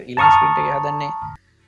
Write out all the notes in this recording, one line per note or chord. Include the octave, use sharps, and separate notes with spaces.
A5 A#5 C#6 D#6 F6